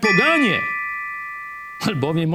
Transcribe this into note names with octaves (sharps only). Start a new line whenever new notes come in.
D6 A6 B6 D7 D#7